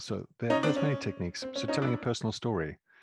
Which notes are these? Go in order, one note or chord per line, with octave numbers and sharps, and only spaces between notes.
C#4 D#4
C4 D4
C#4
C4
C#4
C#4 D#4
D4 E4